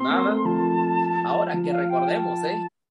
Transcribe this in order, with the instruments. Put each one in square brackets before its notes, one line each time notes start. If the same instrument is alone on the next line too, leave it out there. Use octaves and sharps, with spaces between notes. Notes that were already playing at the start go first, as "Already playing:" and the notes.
Already playing: [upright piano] C4 [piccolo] C6
[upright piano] A#3
A3
[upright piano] F3 [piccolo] A5
[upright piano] F3
[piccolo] F5
G5
A5